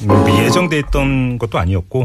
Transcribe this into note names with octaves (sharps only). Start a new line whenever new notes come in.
A2 E3 G#3 C#4 F4 C6
C6
C6